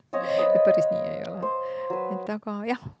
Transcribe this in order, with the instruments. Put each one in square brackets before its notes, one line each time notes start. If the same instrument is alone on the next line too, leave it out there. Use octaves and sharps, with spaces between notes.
[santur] C4 C#5 D#5 F5
B4 D#5 B5
F5
C5
F#3 B4